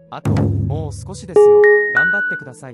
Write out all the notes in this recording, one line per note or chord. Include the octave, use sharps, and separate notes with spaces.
G#4
A#6
F#6